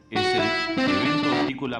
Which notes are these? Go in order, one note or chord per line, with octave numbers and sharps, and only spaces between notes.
F#4
E4
C4
D4
D4
D4
F#4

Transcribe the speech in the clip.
es el evento hortícola